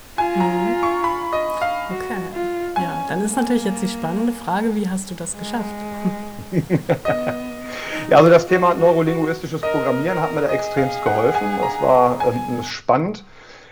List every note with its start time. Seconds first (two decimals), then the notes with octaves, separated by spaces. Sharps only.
0.18 F4 G#5
0.40 A#5
0.83 C#6
1.04 B5
1.33 D#5
1.62 F5
1.90 F#4
2.33 F4
2.76 C#4 G#5
3.19 A#3
5.34 G#3
7.05 B3 D#5
7.92 D#4
8.20 F4
8.49 F#4
8.76 F#4
9.06 F#4
9.63 A#4 D#5
10.06 A#4
10.49 G#4 D#5
10.77 F5
11.06 F#5
11.35 G#5
11.63 A#5
12.20 G#5